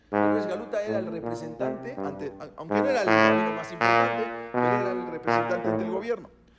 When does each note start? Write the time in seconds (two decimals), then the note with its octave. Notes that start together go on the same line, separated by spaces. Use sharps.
0.13 G#2
0.87 A2
1.23 A#2
1.60 C3
1.97 G2
2.70 G#2
3.07 A2
3.80 A#2
4.54 B2
5.27 A#2
5.64 A2